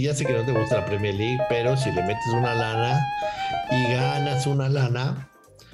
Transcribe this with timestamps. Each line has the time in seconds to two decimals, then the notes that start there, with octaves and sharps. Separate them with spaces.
0.25 C5 A5
0.55 C#5
0.71 D#5
1.19 G#5
1.39 D#5
1.50 D5
1.66 D#5
1.81 E5 A5
1.97 F5
2.13 A#5
2.33 G5
2.43 F#5 A5
2.59 F#5
2.75 G5 G#5
2.90 F#5
3.22 D#5
3.38 G5
3.53 F5
3.69 D#5 A5
3.85 D5
4.01 B4 G5
4.16 A#4
4.31 B4